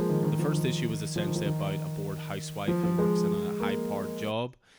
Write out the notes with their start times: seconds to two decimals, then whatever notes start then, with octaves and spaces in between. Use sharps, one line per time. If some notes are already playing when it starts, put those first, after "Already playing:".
Already playing: F3 G#3 A#3
0.09 D#3
0.23 D#3
0.39 F3
0.54 D#3
1.16 F3
1.26 D#3
1.36 F3
1.46 D#3
2.68 F3
2.83 F3
2.99 G#3
3.60 A#3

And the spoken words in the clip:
The first issue was essentially about a bored housewife who works in a high powered job